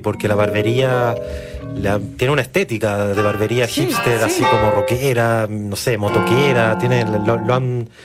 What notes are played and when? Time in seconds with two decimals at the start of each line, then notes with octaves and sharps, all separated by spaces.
0.12 F#3 A#3
0.30 A#2 G#4 A4 C#5 D#5
0.56 C#4 F#4 G#4
0.89 C#3 B4 D5 D#5 C6
1.58 A#2 D#3 C#4
3.13 A2 G4
3.91 G3 A#3 C5
4.42 G4 A4 C5 E5 A5
6.08 F#2 F3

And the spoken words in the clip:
porque la barbería la- tiene una estética de barbería Sí, hipster, sí. así como rockera, no sé, motoquera, tiene, lo, lo han,